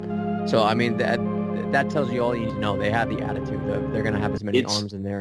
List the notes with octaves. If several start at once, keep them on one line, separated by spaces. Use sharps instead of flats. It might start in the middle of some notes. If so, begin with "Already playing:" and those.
Already playing: G#2 F3 G#3
F5
F5
D#5
D5
C5
D5
C5
D2 C3 G3 C4
D5
G#4
G4
G#4